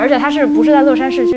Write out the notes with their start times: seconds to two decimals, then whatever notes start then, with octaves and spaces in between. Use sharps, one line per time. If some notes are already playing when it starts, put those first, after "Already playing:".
Already playing: D4
0.55 D#4
1.01 F4